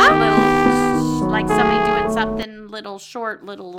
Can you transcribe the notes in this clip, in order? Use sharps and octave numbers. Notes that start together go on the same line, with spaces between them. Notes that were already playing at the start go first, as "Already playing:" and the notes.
Already playing: B3 G4
D#3
B3
B3
D#3
F#3
A3 G#4
A3
A3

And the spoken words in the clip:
with a little, sh- like somebody doing something little short, little.